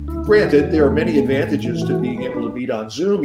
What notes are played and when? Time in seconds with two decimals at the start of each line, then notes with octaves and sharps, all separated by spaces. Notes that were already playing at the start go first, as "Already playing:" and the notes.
Already playing: D2
0.08 E4
0.26 D3
0.43 F#3
0.60 E2
0.79 A3
0.96 B2
1.13 G#3
1.30 A2
1.47 A2
1.65 E3
1.82 F#4
1.99 G#3
2.18 B4
2.34 D4